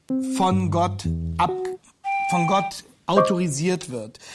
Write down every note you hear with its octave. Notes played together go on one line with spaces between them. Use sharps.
C4
G2
E2
F#4
G5
C5 D#5 C#6 D6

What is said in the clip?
von Gott ab, von Gott autorisiert wird.